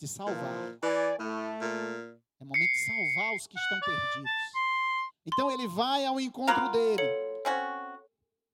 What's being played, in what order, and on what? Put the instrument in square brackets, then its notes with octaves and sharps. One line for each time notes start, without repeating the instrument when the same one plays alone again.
[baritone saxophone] A#2 [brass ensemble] E3 F3
[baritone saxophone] E3 [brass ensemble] D5 G#5
[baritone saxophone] A2 [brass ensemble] A3
[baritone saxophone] A#2
[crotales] C7 C#7
[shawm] F#5
D5
A5
C6
[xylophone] C6
[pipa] F#3 A#3 F4 [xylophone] A#5 B5
[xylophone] A4 C#5 C#7
[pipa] C4 C#4 F#4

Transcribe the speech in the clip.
de salvar. É momento de salvar os que estão perdidos. Então ele vai ao encontro dele.